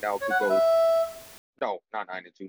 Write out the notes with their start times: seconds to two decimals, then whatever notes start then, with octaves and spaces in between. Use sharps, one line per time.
0.21 C#5
0.30 F#5
0.40 B4
0.49 E5